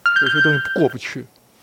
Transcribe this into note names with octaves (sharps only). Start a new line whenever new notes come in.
F6
G6
G6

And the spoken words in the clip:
有些东西过不去，